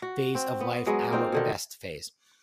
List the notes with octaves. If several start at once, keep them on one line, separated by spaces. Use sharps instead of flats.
F#4
C4
B3
F#3 G#3 B3
A#3 C4 D#4 F4
B2 D3 D#3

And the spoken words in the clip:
phase of life our best phase.